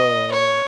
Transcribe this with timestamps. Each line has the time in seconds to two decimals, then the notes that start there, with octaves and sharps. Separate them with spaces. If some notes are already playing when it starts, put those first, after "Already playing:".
Already playing: D#5
0.32 C#5